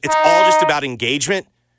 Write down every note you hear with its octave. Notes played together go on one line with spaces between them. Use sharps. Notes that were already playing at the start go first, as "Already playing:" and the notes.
D#4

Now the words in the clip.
It's all just about engagement.